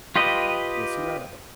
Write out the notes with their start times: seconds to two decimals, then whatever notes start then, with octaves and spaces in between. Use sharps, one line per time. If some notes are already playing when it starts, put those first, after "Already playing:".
0.16 F4 G4 B4 D#5